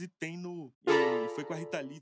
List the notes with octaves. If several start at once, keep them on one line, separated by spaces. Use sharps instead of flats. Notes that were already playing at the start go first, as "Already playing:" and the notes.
F4 G#4 A4 D5 A#5 B5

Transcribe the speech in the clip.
e tem no. E foi com a Rita Lee